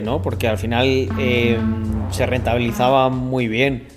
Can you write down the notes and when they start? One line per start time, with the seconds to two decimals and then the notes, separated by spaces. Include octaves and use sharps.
0.08 F#2
1.10 A3
1.88 C2
2.68 G#3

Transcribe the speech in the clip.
¿no? Porque al final em, se rentabilizaba muy bien.